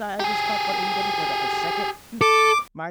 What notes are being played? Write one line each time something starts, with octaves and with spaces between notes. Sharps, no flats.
G4 G#4
A4 D6